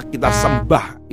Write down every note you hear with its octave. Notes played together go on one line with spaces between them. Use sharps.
B1 A2 G#3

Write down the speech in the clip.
kita sembah